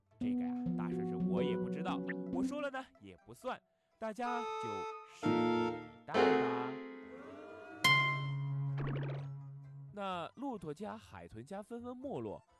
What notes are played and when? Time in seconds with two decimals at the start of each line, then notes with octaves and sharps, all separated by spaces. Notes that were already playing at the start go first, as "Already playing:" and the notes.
0.21 B3
0.66 F3
0.92 F#4
1.20 F#3
1.37 B4
1.88 C#4
2.33 C4
4.26 A4 D#6
5.23 A#2 D#4 A4 A#4 F5
6.14 A3 C4 F#4 G#4 A#4
7.84 C#3 C6